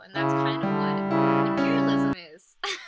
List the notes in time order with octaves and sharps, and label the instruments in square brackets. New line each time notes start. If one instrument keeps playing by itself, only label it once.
[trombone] C#3 [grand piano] E4
[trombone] D3 [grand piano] G3
[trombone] C#3 [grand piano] E4
[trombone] C#3 [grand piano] C#4